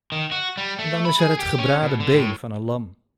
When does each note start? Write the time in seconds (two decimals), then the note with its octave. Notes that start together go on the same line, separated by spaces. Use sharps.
0.12 D#3
0.32 F#4
0.57 G3
0.79 A3
1.05 B5
1.19 G#4
1.39 G4
1.58 C#4
1.82 B2
2.00 D3
2.14 A2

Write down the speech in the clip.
En dan is er het gebraden been van een lam,